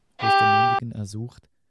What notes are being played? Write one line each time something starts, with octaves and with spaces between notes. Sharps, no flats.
G4